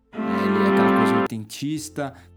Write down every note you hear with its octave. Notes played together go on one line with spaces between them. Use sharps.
G3 A3 C4 F4 A4
A3